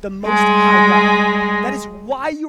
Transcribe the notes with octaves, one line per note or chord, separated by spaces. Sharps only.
G3 G#3